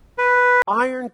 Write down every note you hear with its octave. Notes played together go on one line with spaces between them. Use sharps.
B4